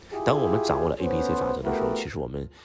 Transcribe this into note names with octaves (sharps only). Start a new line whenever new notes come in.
E4 F4 G4 G#4
D2 B3 C#4 C5
A3 B3 E4 F#4 G4 A#4